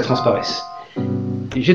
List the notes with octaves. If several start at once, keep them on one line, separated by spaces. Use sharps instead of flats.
F5 F#5 C6 D#6
G#2 C3 G3 B3 C#4 F#4